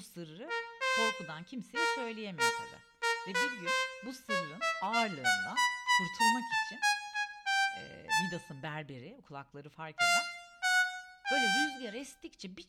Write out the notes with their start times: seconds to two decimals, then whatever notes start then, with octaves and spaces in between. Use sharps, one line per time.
0.50 A#4
0.81 C5
1.76 A#4
2.40 A#4
3.03 A#4
3.35 B4
3.67 C5
4.30 C#5
4.62 E5
4.93 F5
5.25 F#5
5.57 B5
5.88 B5
6.20 A#5
6.52 A5
6.83 G#5
7.15 G#5
7.47 G5
8.10 A5
10.00 F5
10.63 F#5
11.26 G5